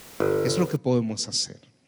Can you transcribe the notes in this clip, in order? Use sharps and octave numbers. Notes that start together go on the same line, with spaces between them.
G1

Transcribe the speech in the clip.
Es lo que podemos hacer.